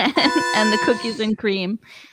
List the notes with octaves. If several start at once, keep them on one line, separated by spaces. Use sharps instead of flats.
B3 F4 B4 A5 C6